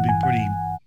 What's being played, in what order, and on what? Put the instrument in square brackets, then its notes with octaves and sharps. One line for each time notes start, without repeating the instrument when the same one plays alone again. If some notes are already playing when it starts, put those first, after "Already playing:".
Already playing: [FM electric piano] G1 G2 E3 F#5
G#5
F#5